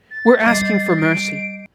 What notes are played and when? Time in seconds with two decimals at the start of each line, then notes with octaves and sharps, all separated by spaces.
0.11 A6
0.47 G3 D#5 C7
0.98 D7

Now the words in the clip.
We're asking for mercy.